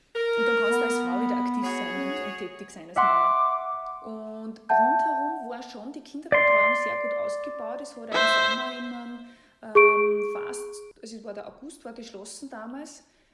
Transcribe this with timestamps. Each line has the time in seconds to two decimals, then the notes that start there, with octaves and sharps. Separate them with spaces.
0.15 A#4
0.70 B3
1.63 F#4 G#4 C#5
2.96 E5 F#5 C6 D6
4.69 E5 F#5 A5 G6
6.32 D5 C6
8.12 C5 E5
9.75 G#4 C#6 D7